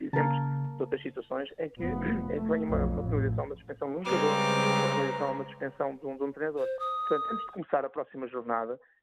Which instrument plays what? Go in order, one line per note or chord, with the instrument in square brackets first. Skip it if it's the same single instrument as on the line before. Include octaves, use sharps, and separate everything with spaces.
[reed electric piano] C#3 [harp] A#3 A5
[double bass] F1 B3
A3
B1 F2
A1
[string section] C#3 G#3 C4 [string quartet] G3 D6 F6 [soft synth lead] B4 [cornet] A#5
[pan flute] C5
D#6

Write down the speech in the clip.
exemplos de outras situações, em que, em que venha uma, uma penalização, uma suspensão de um jogador, uma penalização, uma suspensão de um, de um treinador. Portanto, antes de começar a próxima jornada,